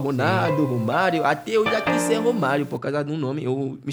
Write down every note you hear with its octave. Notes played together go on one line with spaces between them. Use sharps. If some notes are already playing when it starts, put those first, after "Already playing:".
B4 C5
F5
C#3 F3 G4 D5
F3 A#3 D4 G#4 C5